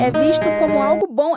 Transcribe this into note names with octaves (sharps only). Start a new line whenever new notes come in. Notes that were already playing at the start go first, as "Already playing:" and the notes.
Already playing: A#2
D#4
G#3
G#3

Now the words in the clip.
é visto como algo bom.